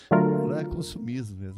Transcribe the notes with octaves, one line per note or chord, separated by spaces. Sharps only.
D3 F#3 A3 F4 A#4